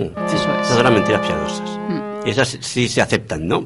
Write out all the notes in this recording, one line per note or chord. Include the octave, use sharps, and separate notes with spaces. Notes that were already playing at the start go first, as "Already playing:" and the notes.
F3 G#3 D5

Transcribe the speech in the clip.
Eso es. Esas eran mentiras piadosas. Mm. Esas sí se aceptan, ¿no?